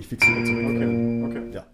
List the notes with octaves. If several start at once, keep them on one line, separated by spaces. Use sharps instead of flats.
A#2 D7